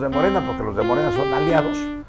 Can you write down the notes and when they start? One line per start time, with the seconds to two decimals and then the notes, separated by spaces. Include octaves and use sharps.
0.12 C4
0.81 F4
1.16 G4
1.50 D4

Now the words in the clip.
de Morena, porque los de Morena son aliados